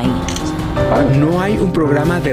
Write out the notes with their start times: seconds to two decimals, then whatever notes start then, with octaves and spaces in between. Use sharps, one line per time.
0.04 F2
0.40 D#3
0.76 C3 D5
1.12 D2
1.49 C3
1.85 C3